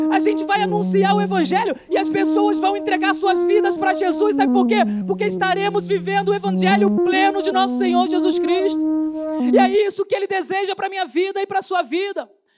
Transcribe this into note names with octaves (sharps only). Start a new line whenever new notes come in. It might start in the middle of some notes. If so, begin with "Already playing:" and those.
Already playing: D#4
F#3
F3
F#3
F#3
F#3
F#3
D#4
D#4
F4
D#4
D#4
C#4
B3
A#3
G#3
F#3
F#3
F3
F#3
G#3
F4
C#4
D#4
D#4
B3
D#4
F4
D#4
D#4
B3